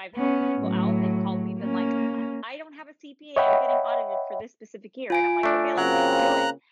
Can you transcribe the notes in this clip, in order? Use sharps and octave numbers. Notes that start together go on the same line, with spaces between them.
B3 C#4
A2 F#3
A#3 C#4
C#5 D#5 E5 F#5 G5 B5
F4 G#5 D7
A3 D4
C#3 F#3 A#3 C4 A#5 F#6